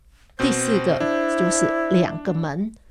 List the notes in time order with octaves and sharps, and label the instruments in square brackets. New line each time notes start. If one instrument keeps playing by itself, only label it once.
[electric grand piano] B2 C4 G6 [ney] C5
[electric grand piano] D4 [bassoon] E4